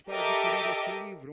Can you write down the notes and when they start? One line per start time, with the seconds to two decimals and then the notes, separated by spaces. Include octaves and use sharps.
0.10 G4 A4 A#4 D#5 E5 D6